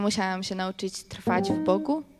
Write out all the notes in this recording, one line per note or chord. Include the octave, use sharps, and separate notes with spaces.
A#3
G3
D#4